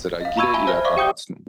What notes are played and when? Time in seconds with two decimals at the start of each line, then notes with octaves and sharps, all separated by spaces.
0.21 D#5 F5
0.37 A#5 B5 C#6 E6 G#6 D#7
0.54 E5 G#5 A5 B5 D#7 G7
0.67 C5 E5 F6
0.85 D5 E5 F5 C#6 D6
0.97 G4 G5 D#6 G6 G7